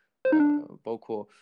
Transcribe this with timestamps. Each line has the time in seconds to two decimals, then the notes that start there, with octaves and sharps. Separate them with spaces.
0.25 C5
0.32 D#4
0.40 D4